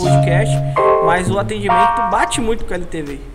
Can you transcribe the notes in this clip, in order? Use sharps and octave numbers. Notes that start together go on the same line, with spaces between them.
C2 C#3 D#5 F5
G4 A4 C5 D#5 C6 C#6
A2
F5 A#5 C#6 D6 F6 G6